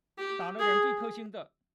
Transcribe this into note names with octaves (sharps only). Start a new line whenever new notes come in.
G4
G#4